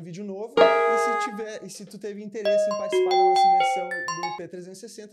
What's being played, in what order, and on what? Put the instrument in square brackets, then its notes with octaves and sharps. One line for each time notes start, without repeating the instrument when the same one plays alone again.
[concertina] G#4 [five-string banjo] A#4 E5
[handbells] D#5
C6
F#4
G5
G5
C5
A6
C6
G#5